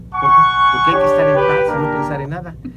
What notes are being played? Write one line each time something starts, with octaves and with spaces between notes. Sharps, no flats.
F#5 G#5 C#6
D4 G4 C#5
G4 B4
A#3 D4 G4 A#4 A#5